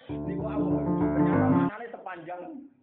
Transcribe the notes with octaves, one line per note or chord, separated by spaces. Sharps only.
D2
D3 F3
D2
D3 F3
D2
D3 F3
D2
D3 F3
G#1
C#3 F3